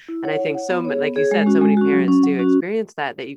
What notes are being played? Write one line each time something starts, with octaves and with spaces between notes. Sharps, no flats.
E4
C#5 F#5
E4
C#5 F#5
B3
G#4 C#5
B3
G#4 C#5
G#3
C#4 F#4
G#3
C#4 F#4
F#3
C#4 F#4
F#3
C#4 F#4